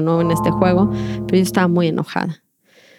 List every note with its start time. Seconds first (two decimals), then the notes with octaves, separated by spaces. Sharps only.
0.14 C#2 A2 F3 G#3 A3